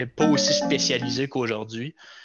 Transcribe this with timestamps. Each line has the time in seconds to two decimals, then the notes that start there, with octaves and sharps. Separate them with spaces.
0.21 G3 A#3 D4
0.35 C#5
0.48 D5
0.61 F3 A#3 C#4
1.02 A#3 C#4